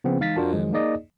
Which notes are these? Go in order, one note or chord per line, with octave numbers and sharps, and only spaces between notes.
C#3 F3 B3 C4
E3 G#3 D#4 F5 A6 B6
D4 F4 F#4 A#4 A5
D#3 F3 F#3 G#3
A#3 D#4 G#4 D5 D#5